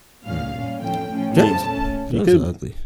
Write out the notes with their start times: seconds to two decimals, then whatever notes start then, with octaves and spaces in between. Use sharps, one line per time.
0.25 A2 G3 C#4 F5
0.53 A#2 G3 A#3 C#4
0.80 A2 F3 A3 C#4 G5
1.09 A2 F3 C#4
1.37 E2 C#3 F3 C#4 A5
1.65 A#2 A3 C#4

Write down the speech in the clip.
I mean, Drugs, you could ugly.